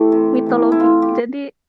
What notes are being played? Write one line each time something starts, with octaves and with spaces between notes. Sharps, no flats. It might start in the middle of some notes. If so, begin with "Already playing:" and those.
Already playing: E3 A3 G4 A4
C3
E3 A3
E4
C3 F4
G4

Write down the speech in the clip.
mitologi. Jadi